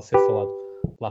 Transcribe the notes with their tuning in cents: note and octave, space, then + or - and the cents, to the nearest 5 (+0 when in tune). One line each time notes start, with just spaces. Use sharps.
G4 +0 B4 +0